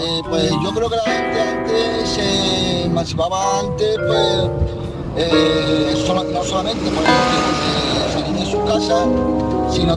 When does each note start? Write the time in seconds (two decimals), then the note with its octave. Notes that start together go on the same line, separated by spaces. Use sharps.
0.05 G#5 B5 C6
0.24 F#3 E4 F#4 D5
0.50 A3 D#4 G5 A#5 C6 D6
1.07 B3 C4 E4 F#4 G4
3.41 D2 E3 B4 B5 C#6
3.96 D3 F4 C5 D5
4.11 F4 A4 A#4 C#5 G5 A5
5.31 D#4 A#4 C#5 D5
7.06 B3 C5
8.31 G3
8.53 G#4
8.75 D#4
8.90 C5
9.04 B3
9.28 D#4
9.53 F#4
9.74 F#4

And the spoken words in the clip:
Eh, pues yo creo que la gente antes se emancipaba antes, pues eh, no solamente por el motivo de salir de su casa, sino